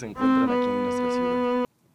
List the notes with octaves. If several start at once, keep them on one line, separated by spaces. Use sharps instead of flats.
C4
B3